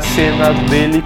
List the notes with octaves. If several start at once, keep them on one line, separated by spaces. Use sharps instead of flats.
G2 B2